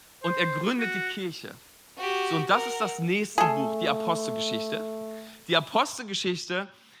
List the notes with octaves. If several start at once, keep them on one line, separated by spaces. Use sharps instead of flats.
C5
F#4
F#4 G4
A#4 F#5
A3 G#4 A4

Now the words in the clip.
und er gründet die Kirche. So, und das ist das nächste Buch, die Apostelgeschichte. Die Apostelgeschichte,